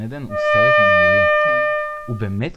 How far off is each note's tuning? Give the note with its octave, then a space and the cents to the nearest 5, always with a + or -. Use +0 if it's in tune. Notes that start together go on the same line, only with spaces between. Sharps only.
D5 +40